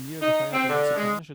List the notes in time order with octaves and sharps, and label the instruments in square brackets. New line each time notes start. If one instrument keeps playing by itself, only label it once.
[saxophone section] D#4
C4
D3
G#3